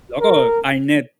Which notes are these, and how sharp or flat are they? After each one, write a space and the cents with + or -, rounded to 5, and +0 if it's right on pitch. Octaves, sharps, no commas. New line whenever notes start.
A#4 -15